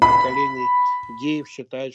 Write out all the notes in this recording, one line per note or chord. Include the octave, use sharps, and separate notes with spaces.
B5